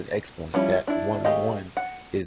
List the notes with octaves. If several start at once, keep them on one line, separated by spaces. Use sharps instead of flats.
F3 G3 C#4 E4
D4 E4
A3 G4 G#4 D#5 F5
F#5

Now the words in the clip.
an exponent. That 111 is